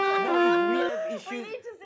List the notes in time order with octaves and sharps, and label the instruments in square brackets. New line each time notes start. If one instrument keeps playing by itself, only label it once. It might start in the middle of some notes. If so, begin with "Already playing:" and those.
Already playing: [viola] G4
F4